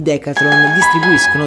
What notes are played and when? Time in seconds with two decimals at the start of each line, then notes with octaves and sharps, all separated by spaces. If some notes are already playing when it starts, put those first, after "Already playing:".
0.36 G#5
0.52 G#5
0.67 G#5
0.82 B5
1.03 G#5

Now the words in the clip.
Decathlon distribuiscono